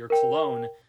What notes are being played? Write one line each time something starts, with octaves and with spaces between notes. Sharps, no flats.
A#4 G5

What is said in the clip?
or cologne?